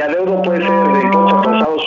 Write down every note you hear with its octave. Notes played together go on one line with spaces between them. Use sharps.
F#3
G3
G3
A3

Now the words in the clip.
adeudo puede ser de impuestos atrasados